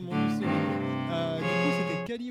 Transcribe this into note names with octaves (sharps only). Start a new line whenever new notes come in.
A2 D3 A3
G2 D#3 C4
C3
F3 G#4 C#5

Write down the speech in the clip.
mon dieu, c'est horrible. Euh, du coup, c'était Kali